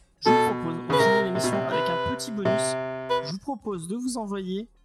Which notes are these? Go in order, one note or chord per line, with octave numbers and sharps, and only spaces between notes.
B2 A4
C#3 B4
C3 A#4
C3
B2
C3
B4
C3
B4